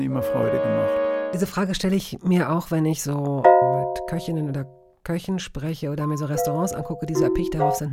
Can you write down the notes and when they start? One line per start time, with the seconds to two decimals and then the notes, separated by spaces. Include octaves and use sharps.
0.11 G#3 A#3 D#4 C#5
3.44 F#4 C5 D#5 F5 A#5
6.01 C6
6.35 B4 F5
7.15 E4 F#4
7.59 G#4 C5 F5 F#5 A#5